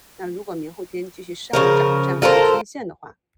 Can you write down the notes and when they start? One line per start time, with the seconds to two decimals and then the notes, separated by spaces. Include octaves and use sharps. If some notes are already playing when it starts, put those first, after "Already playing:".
1.53 C#3 F3 A#4
2.22 F4 A4 A#4 C5